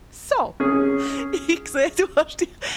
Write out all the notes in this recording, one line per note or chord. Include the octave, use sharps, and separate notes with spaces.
C#4 G#4